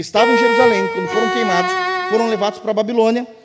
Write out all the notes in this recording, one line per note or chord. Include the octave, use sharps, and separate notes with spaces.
A#4
F#4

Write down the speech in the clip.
estavam em Jerusalém, quando foram queimados, foram levados para a Babilônia.